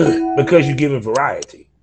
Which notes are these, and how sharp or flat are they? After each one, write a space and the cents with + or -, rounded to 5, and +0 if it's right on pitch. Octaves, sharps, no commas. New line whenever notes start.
E4 +0 F#5 +15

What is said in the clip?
because you're giving variety.